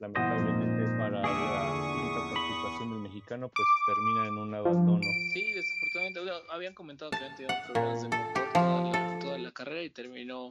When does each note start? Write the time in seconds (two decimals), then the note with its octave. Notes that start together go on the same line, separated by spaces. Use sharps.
0.15 G1 A#2 E3 C5 D#5 F#5
0.36 F2 G#2 A#3
1.24 E2 D3 G#4 D5 E5 C#6 D#6
2.36 B5
3.56 D6
4.65 F3
5.02 D7
7.12 A5
7.49 F#5
7.75 A#2
8.12 A4
8.36 G4
8.55 F3
8.94 A4